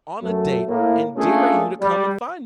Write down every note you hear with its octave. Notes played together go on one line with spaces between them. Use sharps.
F#2 F#3 A3
A2 A#3
A3 A#3 C#4 D4 F4 G#4
G3